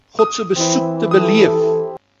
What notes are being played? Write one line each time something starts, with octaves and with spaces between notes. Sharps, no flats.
D#6
E3 C4 E4
G4 A4 D#6